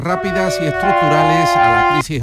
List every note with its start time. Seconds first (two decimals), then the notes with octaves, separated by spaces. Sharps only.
0.10 F#4 E5
0.47 D5
0.83 F4 G5
1.19 G#5
1.55 G5
1.74 F#5